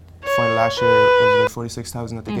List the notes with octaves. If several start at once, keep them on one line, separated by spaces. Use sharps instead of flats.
C#5
B4